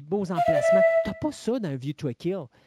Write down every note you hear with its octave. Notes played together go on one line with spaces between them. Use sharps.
F5
E5
D5
E5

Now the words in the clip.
beaux emplacements. Tu n'as pas ça dans View to a Kill.